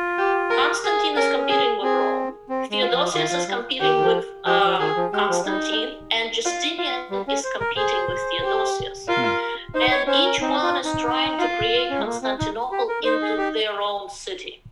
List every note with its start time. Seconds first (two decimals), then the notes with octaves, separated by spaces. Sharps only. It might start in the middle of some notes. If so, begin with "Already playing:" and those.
Already playing: F4
0.18 G4
0.50 A#4
0.85 G#4
1.17 C#4 A#4
1.49 G#4
1.82 C4 G#4
2.49 C4
2.70 G#3
2.82 F4
2.93 F3
3.14 D#3 F4
3.31 F3
3.48 G3
3.80 D#3 G4
3.97 D#3
4.03 F3
4.46 F3 G4
4.64 F3
4.79 D#3 G#4
4.96 F3
5.13 G#3 G4
5.29 F3
5.45 G3 D#4
6.45 F4
6.78 F4
7.10 G3
7.28 C#4
7.44 C5
7.60 A#4
7.76 G#4 C5
8.43 G4
9.08 F4 A#4
9.74 D#4 C5
9.91 C#5
10.07 C#4 C5
10.24 A#4
10.41 C4 D#4
10.63 F4
10.85 D#4
11.39 F4
11.90 C#4
11.99 G#3
12.06 A#3
12.22 C4
12.39 D#4
12.71 G4
12.88 A#4
13.05 D#4 C5
13.22 G#4
13.37 G4